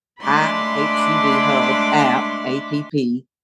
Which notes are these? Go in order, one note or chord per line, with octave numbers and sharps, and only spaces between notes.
G#3 A3 D4 B5 C6 D6